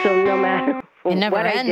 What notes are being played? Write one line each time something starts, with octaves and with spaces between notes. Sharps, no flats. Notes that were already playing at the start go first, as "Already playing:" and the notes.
Already playing: F#4
C4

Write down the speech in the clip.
So no matter It never what ends.